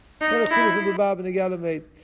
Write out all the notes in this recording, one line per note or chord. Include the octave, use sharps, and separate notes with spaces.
D#4
E4